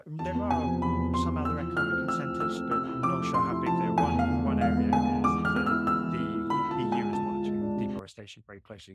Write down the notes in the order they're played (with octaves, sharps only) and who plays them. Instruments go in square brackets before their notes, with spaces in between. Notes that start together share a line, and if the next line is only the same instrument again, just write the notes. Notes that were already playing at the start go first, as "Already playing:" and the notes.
[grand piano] E2 [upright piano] A5
[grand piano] B3
[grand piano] C3 [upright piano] G#5
[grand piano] F3
[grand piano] E2 [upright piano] B5
[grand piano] B3
[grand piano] C3 [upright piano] C6
[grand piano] F3
[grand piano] E3 [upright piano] E6
[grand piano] F4
[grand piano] A3 [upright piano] F6
[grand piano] C4
[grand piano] E3 [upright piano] E6
[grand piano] F4
[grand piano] A3 [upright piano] E6
[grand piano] C4
[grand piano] C3 [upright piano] E6
[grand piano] E4
[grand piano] F3 [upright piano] D6
[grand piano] A3
[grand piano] C3 [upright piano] C6
[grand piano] E4
[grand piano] F3 [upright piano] A5
[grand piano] A3
[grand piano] E2 [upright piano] G#5
[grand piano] B3
[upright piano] F5
[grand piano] D3
G#3
[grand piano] E2 [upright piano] F5
[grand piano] B3
[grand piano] D3 [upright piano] G#5
[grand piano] G#3
[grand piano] E3 [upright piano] D6
[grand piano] E3
[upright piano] F6
[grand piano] B3 [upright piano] F6
[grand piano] E4 [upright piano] E6
[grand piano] E3 [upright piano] E6
[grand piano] E3
B3
E4
[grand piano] D3 [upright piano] B5
[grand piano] F4 [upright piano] A5
[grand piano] G#3
[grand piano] D4 [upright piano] G#5
[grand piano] D3 [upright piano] A5
[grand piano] F4
G#3
D4
C3